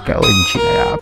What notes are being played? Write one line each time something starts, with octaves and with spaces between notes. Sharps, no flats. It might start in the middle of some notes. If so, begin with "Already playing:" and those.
D#6
A#4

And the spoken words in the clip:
que hago en China ya